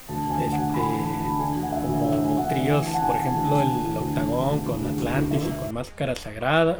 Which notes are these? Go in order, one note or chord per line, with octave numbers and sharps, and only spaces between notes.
D2 A5
D2 G#5
D2
F#5
D2
D2 B5
E3 A5
E3
A5
D2
D3 G#5
D2
F#5
D2 E5
D2
D3 E5
D3 G#5
D2 F#5
D3
E3 G#5
E3 A5
F#5
C#3 G#5
E3 A5
D2 A5
C#3
C#3
E3
D2
C#3
D2
D2
C#3
D2
D2
D2
C#2 E5